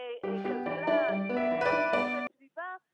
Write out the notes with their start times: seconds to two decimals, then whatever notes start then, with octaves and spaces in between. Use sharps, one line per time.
0.23 G3 G4
0.44 B3 G4
0.66 E3 D5
0.87 E4 D5
1.08 G3 D5
1.29 B3
1.37 E5
1.51 E3
1.61 B4
1.66 D5
1.72 E4
1.93 B3 D5